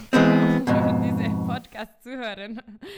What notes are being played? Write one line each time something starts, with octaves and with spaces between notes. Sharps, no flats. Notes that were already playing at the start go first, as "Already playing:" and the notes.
E3 G#3 B3 C4
F2 G#2 B2